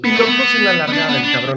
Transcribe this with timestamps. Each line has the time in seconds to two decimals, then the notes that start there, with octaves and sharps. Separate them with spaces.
0.05 B3
0.16 A3
0.27 B3
0.87 B3
0.93 D4
1.09 B3
1.24 D4